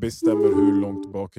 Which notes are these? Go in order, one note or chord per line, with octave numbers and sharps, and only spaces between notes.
E4
G#4
G4
D4